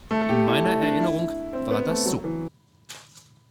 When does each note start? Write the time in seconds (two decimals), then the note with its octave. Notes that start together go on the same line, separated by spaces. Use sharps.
0.11 A3
0.21 A4
0.29 G4
0.47 E4
0.64 A3
0.82 D4
1.00 E4
1.53 C4
1.71 B3
1.88 A3
2.06 F#3
2.24 E3